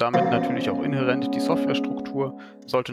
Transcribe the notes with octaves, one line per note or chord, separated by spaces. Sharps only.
F3 G#3 A#3 B3 C#4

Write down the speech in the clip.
damit natürlich auch inhärent die Softwarestruktur sollte